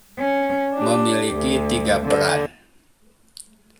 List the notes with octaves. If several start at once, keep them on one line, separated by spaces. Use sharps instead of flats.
C#4
D4 G4
D2
D3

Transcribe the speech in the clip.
memiliki tiga peran.